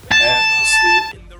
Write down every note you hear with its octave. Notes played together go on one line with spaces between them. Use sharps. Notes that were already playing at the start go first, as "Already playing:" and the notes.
A5